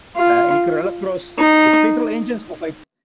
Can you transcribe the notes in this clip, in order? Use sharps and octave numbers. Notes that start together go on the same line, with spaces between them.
F4
D#4